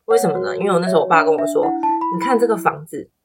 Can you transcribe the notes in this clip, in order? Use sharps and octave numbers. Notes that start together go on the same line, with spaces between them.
C#5 F#5
F#4
F#4
C#5 E5
D4 E5
D4 E5
E4 F#5
A5
E4
B5
E4
B5
E4